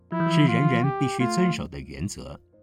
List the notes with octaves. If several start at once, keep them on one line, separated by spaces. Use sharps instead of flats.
F3 E4
E3
F3
F4
G4
A3 F4